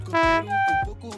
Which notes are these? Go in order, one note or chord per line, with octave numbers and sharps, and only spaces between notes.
E4
G5